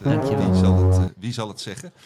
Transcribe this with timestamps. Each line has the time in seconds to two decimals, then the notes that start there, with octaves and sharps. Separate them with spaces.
0.06 C#3
0.12 D#3
0.20 C3
0.26 C#3
0.40 F#2